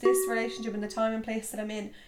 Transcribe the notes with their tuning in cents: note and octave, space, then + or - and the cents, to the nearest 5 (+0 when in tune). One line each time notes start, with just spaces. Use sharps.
F#4 +35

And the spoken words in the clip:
This relationship and the time and place that I'm in